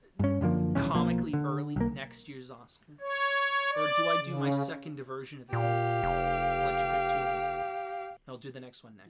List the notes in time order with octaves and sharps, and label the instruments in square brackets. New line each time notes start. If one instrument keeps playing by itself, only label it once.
[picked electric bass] G2 C#4
F#2 D3 F3 A#3
D#1 B1 E2 C#4
B1 F3 A#3
D3
B1 A#3
[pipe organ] C#5
D5
C#3
[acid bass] A#2 [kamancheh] G4 F5
[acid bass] F1